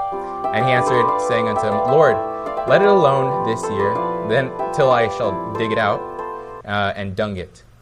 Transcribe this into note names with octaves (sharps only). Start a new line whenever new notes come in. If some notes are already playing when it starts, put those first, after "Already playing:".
Already playing: D5 F5 G5
G3 C4 F4
E5 G5
D5 F5
A3 D4 F4 B4 D5
A4 C5
B4 D5
D5 F5
B3 F4
E5 G5
D5 F5
C5 E5
A3 E4
D5 F5
E5 G5
G3 B3 F4 D5 F5
B4 D5
F3 C4 F4
A4 C5
B4 D5
F3 B3 E4 D5 F5
G3 B3 F4 E5 G5
D5 F5
D5 F5
F3 C4 E4
A4 C5
B3 F4
A4 C5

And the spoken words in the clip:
And he answered, saying unto him, Lord, let it alone this year, then till I shall dig it out uh, and dung it.